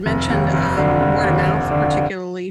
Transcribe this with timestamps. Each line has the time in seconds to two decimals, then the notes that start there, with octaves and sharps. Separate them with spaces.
0.06 F1
0.30 D#2
0.53 F1
0.77 D3
1.00 F1
1.23 D#2
1.48 F1
1.71 D3